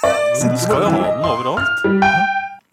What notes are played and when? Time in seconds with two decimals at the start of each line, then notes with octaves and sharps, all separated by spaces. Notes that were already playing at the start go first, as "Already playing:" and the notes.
0.04 D5
0.41 B2
0.71 E6
0.86 E3
1.04 D#5
1.24 C6
1.57 F6
1.84 G3
2.02 G5